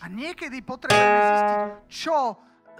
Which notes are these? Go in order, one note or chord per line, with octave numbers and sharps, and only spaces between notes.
G#3